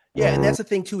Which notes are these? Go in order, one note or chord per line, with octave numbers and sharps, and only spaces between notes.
C#2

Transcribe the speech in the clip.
Yeah, and that's the thing too.